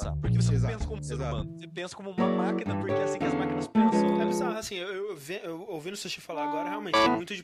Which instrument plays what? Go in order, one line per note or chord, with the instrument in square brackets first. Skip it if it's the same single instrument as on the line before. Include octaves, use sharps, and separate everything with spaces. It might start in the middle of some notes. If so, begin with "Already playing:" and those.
[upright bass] D2
A#1
D2
E3
[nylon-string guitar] F#3 A#3 E4 G#4 C#5 D5
G2 E3
D3 G4 C#5
E2 D3 E3 C#4 F5
A3 A#3
F3 G#3 C#4 B4
[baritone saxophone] D4
[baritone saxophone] A2 [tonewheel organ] C#5 B5 D6
[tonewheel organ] B3